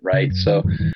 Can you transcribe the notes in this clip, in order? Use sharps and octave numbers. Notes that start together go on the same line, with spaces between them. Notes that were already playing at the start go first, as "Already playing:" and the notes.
C#3
F#2
D#3
F2 G#2 D#3 F#3
E1 G2 D#3 E3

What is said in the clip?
right? So